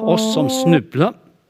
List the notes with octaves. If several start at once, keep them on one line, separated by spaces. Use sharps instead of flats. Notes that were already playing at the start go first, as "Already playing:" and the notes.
Already playing: A3
C4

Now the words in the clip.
oss som snubla,